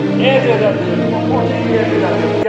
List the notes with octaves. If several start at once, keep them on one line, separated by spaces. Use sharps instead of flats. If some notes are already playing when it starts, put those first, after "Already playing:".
Already playing: C3 D#3 G3 D4
A2 F3 A#3 D#4
E4
G#4